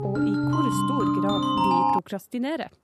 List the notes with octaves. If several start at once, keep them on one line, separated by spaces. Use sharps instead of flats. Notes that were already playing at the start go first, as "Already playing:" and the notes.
Already playing: C3 G#4
D4 F6
F6
C3
C6
G3 C6
D4 D#6
C4 D#6
C6
C4 A#5
G#5